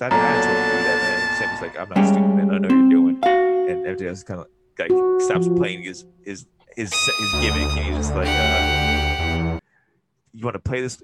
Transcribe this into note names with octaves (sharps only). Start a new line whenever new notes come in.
B1 A#2 D3 F#3 A5 A#5
G3 G#3 C#4 G4
C4
F#4 F5
F#4
F3
D#6
D2
G4 F#5
E2